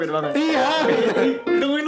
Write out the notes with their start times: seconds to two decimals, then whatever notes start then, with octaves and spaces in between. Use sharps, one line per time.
0.23 D5
0.49 D5
0.54 C5
0.84 A#4
1.01 A4
1.16 A#4
1.47 F4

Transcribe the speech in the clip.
beda banget. Iya. Tungguin